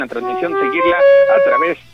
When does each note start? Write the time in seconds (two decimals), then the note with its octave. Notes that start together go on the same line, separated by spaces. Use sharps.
0.18 F#4
0.49 G4
0.77 C5
0.98 C#5
1.25 C#5
1.51 C#6